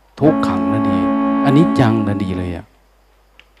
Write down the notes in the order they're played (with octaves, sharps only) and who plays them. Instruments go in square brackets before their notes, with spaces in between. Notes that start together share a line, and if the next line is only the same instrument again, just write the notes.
[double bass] A3 C#4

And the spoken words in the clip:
ทุกขังนาดีอันนี้จังนาดีเลยอะ